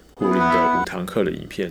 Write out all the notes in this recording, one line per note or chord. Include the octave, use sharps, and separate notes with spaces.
B3 E4 G#4
B4
F#5
E5
F#5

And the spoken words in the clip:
壶铃的五堂课的影片。